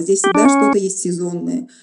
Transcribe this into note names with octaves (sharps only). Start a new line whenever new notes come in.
G4
D4
C#4